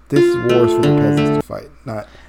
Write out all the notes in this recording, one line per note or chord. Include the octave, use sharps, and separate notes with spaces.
F4
A3
D3
A3